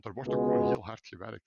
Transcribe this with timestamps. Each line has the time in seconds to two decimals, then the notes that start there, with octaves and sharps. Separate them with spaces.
0.24 C#2 B2 G#3 B3